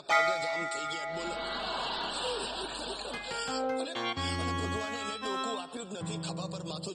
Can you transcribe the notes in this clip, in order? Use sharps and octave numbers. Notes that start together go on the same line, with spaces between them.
E5 G#5 D#6 F6 B6 C#7
G#4
A#4
C4
C5
A#2 F5 G5 C#6
F2 C#4 C#6
E6
C4
F#1 E3